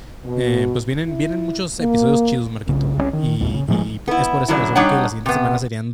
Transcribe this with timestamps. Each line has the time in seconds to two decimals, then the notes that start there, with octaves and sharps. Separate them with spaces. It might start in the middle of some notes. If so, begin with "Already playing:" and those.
0.25 B2
1.06 E4
1.79 A#3
2.67 B1 C#3
2.97 C2 E3 C#4
3.13 D#3
3.40 B1 F2 G#2 B2
3.53 C#3
3.68 A2 F3 G3 G#3
4.08 B3 E4
4.48 F#2 D3 F#3 E4
4.76 G3 D4 D#4 C#5 F#5
5.26 C3 B3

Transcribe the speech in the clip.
Eh, pues vienen, vienen muchos episodios chidos, Marquito. Y, y es por esa razón que la siguiente semana serían